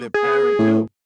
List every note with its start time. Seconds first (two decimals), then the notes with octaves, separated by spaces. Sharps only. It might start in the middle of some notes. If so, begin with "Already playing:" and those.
0.14 G#4
0.59 A2